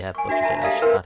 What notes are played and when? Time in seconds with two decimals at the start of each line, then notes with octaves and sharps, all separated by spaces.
0.15 G#5 C#6
0.29 D4 F#4 E5
0.43 E5 A5 A#5
0.62 G4 A4 D5 E5 F5
0.81 E4 A#4 B4 G5 C6 E6